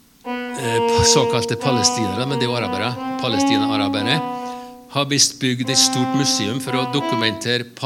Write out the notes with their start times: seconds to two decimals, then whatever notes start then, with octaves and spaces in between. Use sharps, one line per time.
0.26 B3
0.59 A#3
1.60 B3
2.28 A#3
2.62 B3
2.95 C4
3.29 C#4
3.97 B3
5.65 C4
6.67 B3
7.00 E4